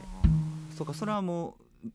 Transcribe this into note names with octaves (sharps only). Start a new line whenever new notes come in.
D#3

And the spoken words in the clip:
はあ。そうかそれはもう